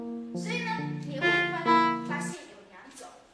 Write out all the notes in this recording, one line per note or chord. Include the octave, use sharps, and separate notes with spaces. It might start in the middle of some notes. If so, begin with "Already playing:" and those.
Already playing: A#3 E4
F3
D3
E4 F4
A#3 E4
F3